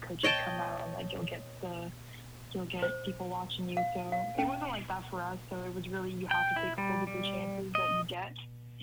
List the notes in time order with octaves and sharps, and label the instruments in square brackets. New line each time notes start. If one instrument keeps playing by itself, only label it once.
[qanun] C#5 D#5 G5 A5
[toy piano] C5
F5
F5
C#4
[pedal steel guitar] G5
E4
G3
G3
D#5